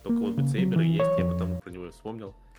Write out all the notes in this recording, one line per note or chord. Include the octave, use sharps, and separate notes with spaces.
A#3
C#3
F#3
E3
C#5
F2